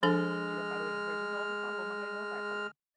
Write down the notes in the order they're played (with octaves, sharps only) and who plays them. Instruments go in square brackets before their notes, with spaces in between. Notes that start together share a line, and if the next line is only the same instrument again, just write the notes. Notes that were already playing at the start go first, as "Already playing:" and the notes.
[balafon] F3 D4 A4 [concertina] G#3 F6